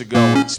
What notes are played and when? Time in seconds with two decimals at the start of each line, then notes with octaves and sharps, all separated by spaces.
0.15 A#2 A#3
0.35 C#4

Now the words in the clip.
ago, it's